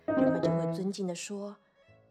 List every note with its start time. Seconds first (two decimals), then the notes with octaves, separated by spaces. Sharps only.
0.08 D#4
0.17 C4
0.26 D#4
0.34 G#4
0.43 E3